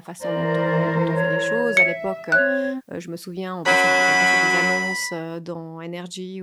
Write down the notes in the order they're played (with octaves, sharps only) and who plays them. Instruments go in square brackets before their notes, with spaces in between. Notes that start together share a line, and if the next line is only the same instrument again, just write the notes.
[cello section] E3 A#4 C5 [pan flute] D5
[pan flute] C#5
[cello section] E5 [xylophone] C#7
[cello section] C4 [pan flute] C#5 [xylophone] F#6
[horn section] F#2 F#3 [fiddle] B5